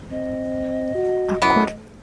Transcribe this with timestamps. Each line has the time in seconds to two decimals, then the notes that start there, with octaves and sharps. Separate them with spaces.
0.11 C4 D#5
0.95 F#4
1.42 F#2 E3 B3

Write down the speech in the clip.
Akkor